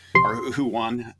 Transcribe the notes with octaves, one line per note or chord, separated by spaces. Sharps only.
A#1 C3 C6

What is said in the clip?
or who won.